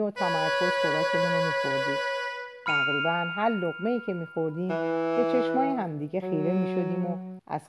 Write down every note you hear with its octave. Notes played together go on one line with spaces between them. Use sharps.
B4 C#5
B5 F6 C#7 D#7 F7
E3
F#3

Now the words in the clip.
و تمرکز خوراکمون رو میخوردیم. تقریبا هر لقمه ای که میخوردیم به چشمای همدیگه خیره می شدیم و از